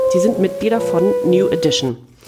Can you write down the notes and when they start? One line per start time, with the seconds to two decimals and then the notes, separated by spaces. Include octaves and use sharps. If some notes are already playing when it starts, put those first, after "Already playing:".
Already playing: C5
0.24 C3 F3 G#3 C#5
0.73 A#2 F3 G#3 B4
1.22 D3 G3 B4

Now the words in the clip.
Sie sind Mitglieder von New Edition,